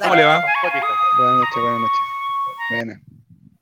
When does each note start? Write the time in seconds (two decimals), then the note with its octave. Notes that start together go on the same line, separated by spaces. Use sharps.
0.11 F5
0.47 G#5
0.55 C#6
0.64 G#5
0.72 F5
0.82 D#6
1.42 A#5
1.52 C#6
2.58 A#5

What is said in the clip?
¿Cómo le va? Buenas noches, buenas noches. Buenas.